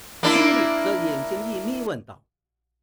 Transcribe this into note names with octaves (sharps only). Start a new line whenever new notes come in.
A#3 D4 E4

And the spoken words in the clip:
比利则眼睛一眯，问道